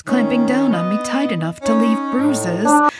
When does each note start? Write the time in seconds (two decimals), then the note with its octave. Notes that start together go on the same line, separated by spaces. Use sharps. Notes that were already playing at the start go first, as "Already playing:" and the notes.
0.06 D#3 C#4
0.70 B3 D#5
1.62 C#4 D#4
2.17 A2 D#4
2.65 D4